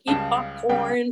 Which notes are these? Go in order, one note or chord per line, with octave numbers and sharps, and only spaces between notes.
C#2 C#3 G3 A5
C#2 C#3 G3 G5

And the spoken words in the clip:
eat popcorn